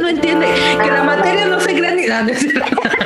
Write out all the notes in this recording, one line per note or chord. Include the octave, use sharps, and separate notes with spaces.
F3 D4 A4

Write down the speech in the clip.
no entiende. Que Ah, la bueno, materia no se crea ni nada.